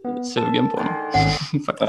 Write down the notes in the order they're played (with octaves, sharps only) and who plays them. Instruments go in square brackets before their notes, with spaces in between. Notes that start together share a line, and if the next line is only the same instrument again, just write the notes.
[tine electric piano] B3
[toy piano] A#4 [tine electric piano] A5
[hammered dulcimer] D3 D#3 G#3
[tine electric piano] G#1 C#4 [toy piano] F#5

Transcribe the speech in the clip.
sugen på honom. Faktiskt.